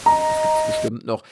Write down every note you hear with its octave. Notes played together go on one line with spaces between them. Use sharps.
D#5 A#5